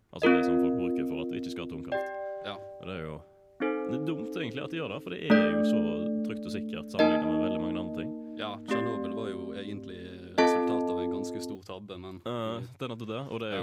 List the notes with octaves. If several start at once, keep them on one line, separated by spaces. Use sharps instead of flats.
C4 F4 A#4 D#5
G4 D5 G5
C4 D#4 A4 C5
A3 D4 A4 D5
A#3 D#4 A#4 D#5 A5
A3 C4 G4 D5
C4 F4 A4 D#5 A5